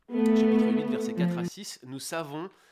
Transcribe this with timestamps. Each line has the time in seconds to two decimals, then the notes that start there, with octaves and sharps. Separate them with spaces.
0.12 A3 B3
1.15 F3